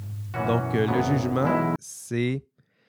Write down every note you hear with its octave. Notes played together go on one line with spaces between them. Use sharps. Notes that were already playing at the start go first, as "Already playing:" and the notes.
Already playing: G#2
F#2 B2 E3 C#4 F#4
G#1 F#2 F#3 B3
B1 B2 E3 G#3 E4